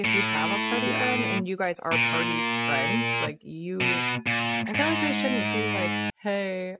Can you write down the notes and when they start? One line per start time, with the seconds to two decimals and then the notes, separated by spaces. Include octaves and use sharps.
0.05 A2
1.92 A#2
3.81 B2
4.27 A#2
4.75 G#2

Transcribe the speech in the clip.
if you have a party yeah. friend and you guys are party friends, like you I feel like they shouldn't be like, "Hey,